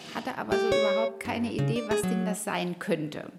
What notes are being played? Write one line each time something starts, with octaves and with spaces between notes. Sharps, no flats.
G4
C#5
G2
C#3
D5
G#4
F#3